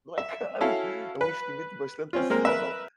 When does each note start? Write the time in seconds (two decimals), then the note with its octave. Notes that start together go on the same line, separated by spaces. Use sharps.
0.18 E5
0.61 C#4 E4 F#4 A4 F5
1.21 B4
2.13 C4 C#4 F4
2.30 G#3 A#3 C4 A#4
2.45 A#4 B4 E5